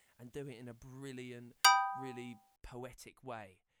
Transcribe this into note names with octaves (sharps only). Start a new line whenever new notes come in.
G5 B5 D#6 G6